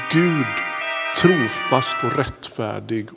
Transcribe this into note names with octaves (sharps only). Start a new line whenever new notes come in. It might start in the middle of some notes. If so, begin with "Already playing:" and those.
Already playing: B3 D#4 G4
F5
E5
D#5
D5
E5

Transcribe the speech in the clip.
Gud trofast och rättfärdig